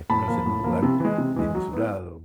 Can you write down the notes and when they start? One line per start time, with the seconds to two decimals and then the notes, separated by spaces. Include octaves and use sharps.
0.10 A2 A5 B5
0.28 F3 A#3
0.46 A2
0.64 F3 A#3
0.82 C3
1.00 E3 G#3
1.18 C3
1.36 E3 G#3
1.55 F#3
1.73 B3 E4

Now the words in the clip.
es ponerse en un lugar desmesurado,